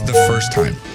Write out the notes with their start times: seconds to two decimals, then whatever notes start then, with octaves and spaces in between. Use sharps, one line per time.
0.13 A#4 F#5
0.56 G#4